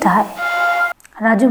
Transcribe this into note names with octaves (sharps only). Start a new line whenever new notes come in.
F5